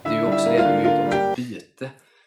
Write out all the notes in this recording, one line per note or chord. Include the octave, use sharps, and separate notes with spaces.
D3 E4 E5
G3
E4 E5
A#3
F4 F5
D3
A#3 F4 F5
G3
G4 G5